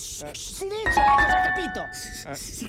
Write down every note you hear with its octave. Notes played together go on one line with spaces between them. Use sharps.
A#6
G#5
C#6
A6
F#5